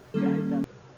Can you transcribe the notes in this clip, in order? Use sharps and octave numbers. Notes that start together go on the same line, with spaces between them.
D#3 G3 A#3 C#4 A4